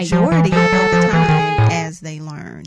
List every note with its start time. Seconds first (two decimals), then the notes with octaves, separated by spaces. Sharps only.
0.12 F3
0.32 E3
0.52 F3 A4
0.73 F#3
0.93 F3
1.13 E3 G#4
1.29 D#3
1.58 A2